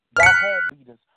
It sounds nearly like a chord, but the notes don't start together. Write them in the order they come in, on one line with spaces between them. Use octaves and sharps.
F6 B6 C#7 F#6